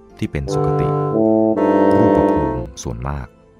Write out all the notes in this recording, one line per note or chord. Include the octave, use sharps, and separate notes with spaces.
G2 D3
A2
G2 F3 A3 D#4